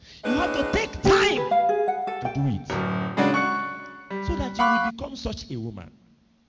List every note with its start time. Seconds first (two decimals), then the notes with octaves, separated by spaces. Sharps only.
0.24 A2 C#3 G#3 B3 D4
1.05 G4
1.22 G#4
1.37 B4
1.51 F5
1.69 G#4
1.88 F#5
2.07 A4
2.25 G5
2.70 D1 F#2
3.17 C#3 G#3 C#4 D4 F#4
3.34 C#6 F#6 C#7
4.10 G3
4.59 F5 F#5 B5 C#6 D6 F#6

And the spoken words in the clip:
You have to take time to do it. So that you will become such a woman